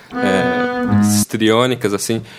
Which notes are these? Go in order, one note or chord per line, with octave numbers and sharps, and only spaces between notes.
B3
G#2